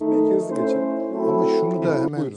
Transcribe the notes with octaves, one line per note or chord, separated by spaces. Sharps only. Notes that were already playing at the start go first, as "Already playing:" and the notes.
Already playing: D#3 A3 D#4
A3 C#4 E4 C5
F#3 A3 C4 E4 A4
F#3 C4 E4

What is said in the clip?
Peki hızlı geçelim. Ama şunu da hemen buyurun.